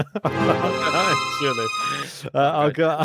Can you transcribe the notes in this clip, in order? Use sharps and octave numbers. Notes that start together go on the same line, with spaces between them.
F#2 A2 C3 G4 G#4 C5
C6 D#6 E6
D#6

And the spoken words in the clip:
I'm not going Chile. Uh, I'll go.